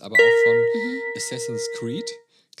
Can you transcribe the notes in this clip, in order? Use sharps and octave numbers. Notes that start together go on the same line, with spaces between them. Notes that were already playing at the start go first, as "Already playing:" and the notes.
A#4 B6